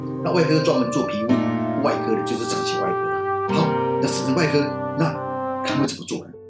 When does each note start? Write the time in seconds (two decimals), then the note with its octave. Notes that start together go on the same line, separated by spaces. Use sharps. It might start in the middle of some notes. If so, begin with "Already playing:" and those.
Already playing: C3 D#3
0.18 C5
0.73 D5
1.28 A#2 A3 D#4 F4
1.83 G4
2.38 G4
3.48 C3 G3 A#3 A#4
4.04 D4
5.14 C4
5.69 D#4